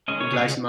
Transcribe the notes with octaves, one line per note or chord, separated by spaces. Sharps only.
D#3 G#3 C#4 D#5
C#5
G#4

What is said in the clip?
Im gleichen mhm.